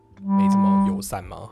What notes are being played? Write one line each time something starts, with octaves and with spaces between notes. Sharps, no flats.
G3